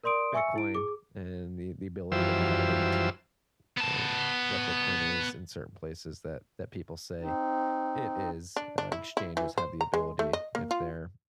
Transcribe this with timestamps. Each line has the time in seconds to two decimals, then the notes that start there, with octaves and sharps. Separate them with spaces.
0.04 A#4 D5 C6 D#6 D7
0.33 E5 G#5 C#6 E6 C#7
0.56 E4 D7
0.75 G#4 D6
2.12 F#2 E3 F3 G3 C5 E6
3.78 B3 A5
7.21 C4 D#4
8.56 D4
8.78 D4
8.92 E4
9.17 E4
9.37 E3
9.58 C5
9.81 A#5
9.94 G#3
10.19 A3
10.33 D#5
10.55 A#3
10.71 F4